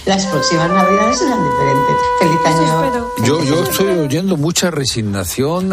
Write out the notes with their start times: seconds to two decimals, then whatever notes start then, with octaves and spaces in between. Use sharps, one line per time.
0.23 C5
0.69 D5
1.15 B4
2.99 B4
3.46 C5